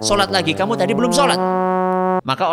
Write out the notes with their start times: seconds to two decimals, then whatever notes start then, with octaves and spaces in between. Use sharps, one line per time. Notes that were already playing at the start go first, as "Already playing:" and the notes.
Already playing: A2
0.25 G2
0.62 C#3
0.99 F3
1.36 F#3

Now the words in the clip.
sholat lagi. Kamu tadi belum sholat. Maka